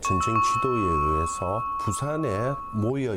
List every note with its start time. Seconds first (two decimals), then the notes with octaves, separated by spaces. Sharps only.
0.05 C#6
0.21 E6
0.36 C#6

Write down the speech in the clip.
전쟁 지도에 의해서 부산에 모여